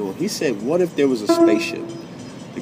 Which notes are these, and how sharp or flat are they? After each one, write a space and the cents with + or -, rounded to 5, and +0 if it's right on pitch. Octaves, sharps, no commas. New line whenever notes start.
E4 +35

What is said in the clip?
on. He said, What if there was a spaceship to